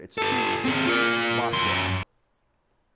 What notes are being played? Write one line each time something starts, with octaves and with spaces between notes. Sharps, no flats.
G4 A4
C4 G#4
F4 A#4
F#2 C6